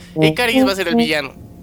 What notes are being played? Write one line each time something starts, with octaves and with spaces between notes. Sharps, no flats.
D#3
C4
A#3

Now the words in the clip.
Icaris va a ser el villano